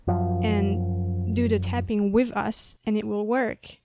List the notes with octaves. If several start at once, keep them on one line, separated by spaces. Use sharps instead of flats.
F#2 F3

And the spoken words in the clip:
And do the tapping with us and it will work.